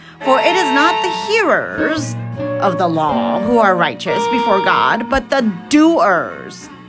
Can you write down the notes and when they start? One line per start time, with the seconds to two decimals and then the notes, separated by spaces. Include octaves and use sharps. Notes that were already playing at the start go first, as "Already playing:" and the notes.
0.22 A3 A#5
1.78 D#4 C5 C#5
1.98 A#2
2.37 A#2 D4 C#5
3.09 A#3 C5 D5
4.07 A#4 D6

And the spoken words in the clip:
For it is not the hearers of the law who are righteous before God, but the doers